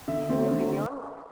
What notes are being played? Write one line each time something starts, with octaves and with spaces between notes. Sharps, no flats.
D3 E5
A3 C4
D3